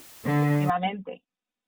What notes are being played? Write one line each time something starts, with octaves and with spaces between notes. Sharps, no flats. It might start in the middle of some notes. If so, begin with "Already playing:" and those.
D3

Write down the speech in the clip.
efectivamente